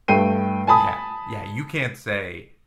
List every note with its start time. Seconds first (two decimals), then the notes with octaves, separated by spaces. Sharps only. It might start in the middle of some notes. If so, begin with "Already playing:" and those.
0.08 G2 A3 G5 C7 D#7
0.67 G#5 A5 B5 D#6